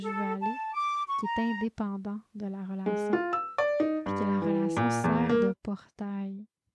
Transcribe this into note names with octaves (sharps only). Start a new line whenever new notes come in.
A4
A5
D6
C#6
A#5
G#3
F4
E6
D5
D#4
G2
E3
A#2
E2
A#3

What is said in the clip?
je veux aller qui est indépendant de la relation, puis que la relation sert de portail.